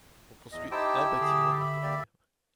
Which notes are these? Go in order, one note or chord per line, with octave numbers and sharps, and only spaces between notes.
E2 D#5
D#4 E4 G4 C5 G5 A5 E6
D3 G#4
E5 B5
A#3 G4 D5